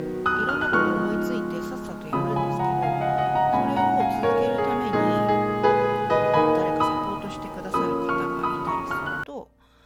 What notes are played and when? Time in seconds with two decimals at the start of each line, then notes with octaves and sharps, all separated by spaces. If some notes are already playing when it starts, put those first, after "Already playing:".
Already playing: D#3 F#3 B3
0.26 D#6 F#6
0.49 F6
0.61 F#6
0.72 F3 G#3 B3 D#4 C#6 F6
2.13 C#3 F3 G#3 C#4 B5 D#6
2.36 G#5 B5
2.59 F#5 A#5
2.82 F5 G#5
3.00 D#5 F#5
3.18 D#5 F#5
3.35 F#5 A#5
3.53 A#2 G#3 C#4 G#5 B5
3.76 F#5 A#5
4.00 F5 G#5
4.23 A#4 C#5
4.58 G#4
4.93 A#2 G#3 D#4 G#4
5.28 G#4
5.63 G#4 B4
6.10 B4 D#5
6.34 D#3 A#3 D#4 G#5 B5
6.80 B5 D#6
7.74 F3 A#3 C#4 B5 D#6
8.09 C#6 F6
8.43 B5 D#6
8.67 A#5 C#6
8.91 C#6 F6
9.06 F#6